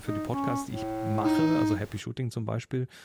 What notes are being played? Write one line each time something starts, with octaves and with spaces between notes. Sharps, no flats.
D#4
C#4
A2
D#4